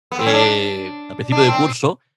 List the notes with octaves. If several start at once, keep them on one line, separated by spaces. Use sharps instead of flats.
B3
C4
C#4
D4
D4
C4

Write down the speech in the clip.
eh, a principio de curso